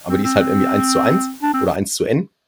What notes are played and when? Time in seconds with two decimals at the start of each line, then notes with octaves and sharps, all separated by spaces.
0.09 C4
0.24 C4
0.39 C4
1.42 D4
1.54 C4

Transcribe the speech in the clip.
Aber die ist halt irgendwie eins zu eins oder eins zu n.